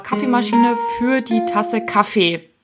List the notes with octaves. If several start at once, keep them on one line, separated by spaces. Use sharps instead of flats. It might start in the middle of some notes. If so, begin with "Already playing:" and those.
G#3
A#4
F4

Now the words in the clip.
Kaffeemaschine für die Tasse Kaffee